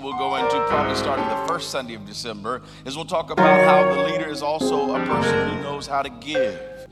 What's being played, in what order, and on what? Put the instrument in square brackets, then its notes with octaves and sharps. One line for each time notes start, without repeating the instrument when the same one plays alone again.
[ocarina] F#5 [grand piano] C6
[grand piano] A#4 C5 D5
[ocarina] E6
[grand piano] C2 G#2 F#4
[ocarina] C5
[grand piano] C#4 G4 A4 [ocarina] C6
[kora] D#3 F#3 F4 [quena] C#5
[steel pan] C4 [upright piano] G#4
[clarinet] F3 [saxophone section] G3 G#3 D4
[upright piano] F#1 A3 C6 [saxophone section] A#3 D4 G4 [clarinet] A4
[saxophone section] D3 G3 G#3 [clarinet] A#4
[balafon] C5